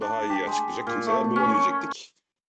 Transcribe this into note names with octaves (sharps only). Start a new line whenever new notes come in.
D4
G4
G#3
A#2
A3
C#4
C#5